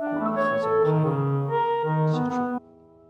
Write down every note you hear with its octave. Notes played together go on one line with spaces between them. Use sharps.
D4
A3
C#5
A4
D#3
C#3
A#4
D#3
B3
B3